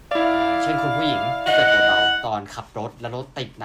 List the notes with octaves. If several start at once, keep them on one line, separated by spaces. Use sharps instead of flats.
E4 D5 F5
D#5 F#5